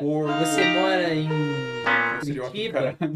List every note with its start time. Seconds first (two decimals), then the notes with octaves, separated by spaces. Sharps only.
0.24 D#4 F5
0.58 G4 A#5
1.27 A#4
1.86 A#2 B3 C#4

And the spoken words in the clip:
porco. Você mora em. Curitiba.